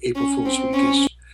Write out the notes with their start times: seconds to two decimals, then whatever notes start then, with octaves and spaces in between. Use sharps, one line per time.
0.15 C#4
0.45 C4
0.74 C#4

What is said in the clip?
April Fool's Week is